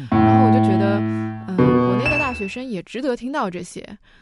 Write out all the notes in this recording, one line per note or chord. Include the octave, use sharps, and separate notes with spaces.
A2
B2
E7